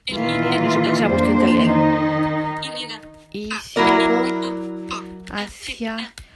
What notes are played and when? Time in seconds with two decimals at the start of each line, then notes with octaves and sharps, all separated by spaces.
0.12 A#2 D#3 E3 F4
1.05 F2 A#3 D4 C5
1.64 D#3 D#4
3.76 F#3 E4 F#4 A#4 D5